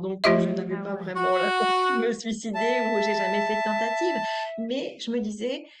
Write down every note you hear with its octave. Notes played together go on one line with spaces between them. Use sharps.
F3 A3 F4 G4 D#5 E5
F#4
E5 A5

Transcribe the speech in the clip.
Donc je n'avais Ah pas ouais, vraiment l'intention de me suicider ou j'ai jamais fait de tentative. Mais je me disais,